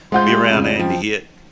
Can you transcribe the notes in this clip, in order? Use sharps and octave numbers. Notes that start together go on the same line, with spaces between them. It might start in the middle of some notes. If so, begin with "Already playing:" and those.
G#3 F4 C5 F#5 C6 G6
G4
F2 C#3
D5
F3 G5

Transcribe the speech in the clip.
be around Andy Hitt,